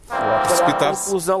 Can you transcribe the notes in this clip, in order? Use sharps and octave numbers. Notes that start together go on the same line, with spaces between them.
D2 E3 G3 A#3 C4